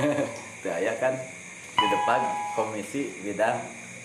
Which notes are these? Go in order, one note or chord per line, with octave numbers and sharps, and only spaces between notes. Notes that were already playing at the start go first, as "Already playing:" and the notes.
G#5 B5